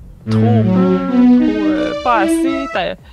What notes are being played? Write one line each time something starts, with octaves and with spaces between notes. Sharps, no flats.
A2
F#3
B3
D#4
D5
E4
E5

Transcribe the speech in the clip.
Trop peu, trop euh, pas assez. Ta,